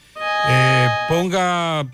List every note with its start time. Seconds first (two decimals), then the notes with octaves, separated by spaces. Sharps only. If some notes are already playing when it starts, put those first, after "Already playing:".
0.19 D#5 G#5